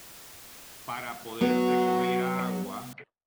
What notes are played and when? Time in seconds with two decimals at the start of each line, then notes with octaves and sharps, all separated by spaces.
1.41 F#3 B3 F#4